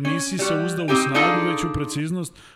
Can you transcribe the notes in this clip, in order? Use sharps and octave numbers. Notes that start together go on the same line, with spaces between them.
C#4
G3 F#4
C4 D#4 G4 G5
D4 D#4 F4 G#4 A4